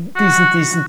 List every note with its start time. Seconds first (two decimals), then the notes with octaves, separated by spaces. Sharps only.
0.16 F#4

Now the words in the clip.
diesen, diesen,